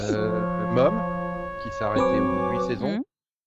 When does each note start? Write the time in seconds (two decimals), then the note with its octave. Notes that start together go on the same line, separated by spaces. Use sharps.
0.16 F3 C#5
1.96 F#3 C4 B4 G#5 D6